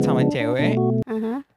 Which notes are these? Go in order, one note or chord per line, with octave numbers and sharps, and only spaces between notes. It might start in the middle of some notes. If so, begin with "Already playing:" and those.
Already playing: C#3 F3 G#3 B3
D4
D4
B2 A3 D4
F#4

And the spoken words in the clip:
sama cewek, Aha.